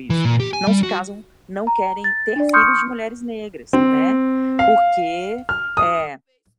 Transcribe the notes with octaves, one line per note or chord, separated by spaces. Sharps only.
E3
A#2
G4
G#5
G3
F#4
A#5
A6
D4 D5
C6 C#6 D#6 F6 G6 C#7
C4
F5
F6
D#6